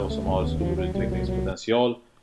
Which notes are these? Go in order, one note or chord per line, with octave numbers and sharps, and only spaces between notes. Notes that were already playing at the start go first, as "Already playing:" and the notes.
Already playing: C#2 C#3
A3
D#2 C#3
B3
F3
F#3
C2 A#2 G3
F#3
F#3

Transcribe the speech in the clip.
och som har stor utvecklingspotential.